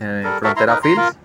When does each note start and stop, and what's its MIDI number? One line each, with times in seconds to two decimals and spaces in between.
0.24 0.38 55
0.24 0.38 69
0.24 0.38 70
0.44 0.52 66
0.44 0.52 69
0.44 0.52 70
0.44 0.52 76
0.56 0.64 64
0.56 0.64 82
0.56 0.64 84
0.68 0.78 63
0.68 0.78 70
0.68 0.78 71
0.83 0.97 82
0.83 0.97 84
0.97 1.08 65
0.97 1.08 70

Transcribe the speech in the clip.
Frontera Fields.